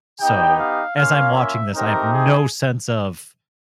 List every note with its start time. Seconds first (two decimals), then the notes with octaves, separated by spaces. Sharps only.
0.20 B3 D#4 G4 G5
0.59 F5
0.96 A#3 C#4 F4 F5
1.35 E5
1.73 A3 C4 D#4 G4 A#4
2.12 G#4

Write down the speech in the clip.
So as I'm watching this, I have no sense of,